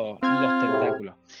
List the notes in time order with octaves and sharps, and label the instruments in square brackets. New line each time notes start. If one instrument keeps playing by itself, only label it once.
[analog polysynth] C4 F6 G#6 [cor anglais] F4
[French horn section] A2 C3 G#4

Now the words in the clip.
los, tentáculos.